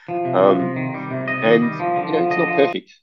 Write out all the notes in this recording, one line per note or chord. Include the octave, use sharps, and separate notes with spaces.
F3
C3
F3
C3
D#3
G3
C3
C3 D#5
D#3
G3
F3
D3
F3
D3 D#5
F3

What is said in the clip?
Um, and you know, it's not perfect.